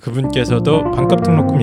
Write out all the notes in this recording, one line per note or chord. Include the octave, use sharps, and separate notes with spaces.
C2 D4
A#2 F3
C2 D4
F4
A#2 F3 F4
A#3
G2 A#3
C4
D#3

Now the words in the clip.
그분께서도 반값 등록금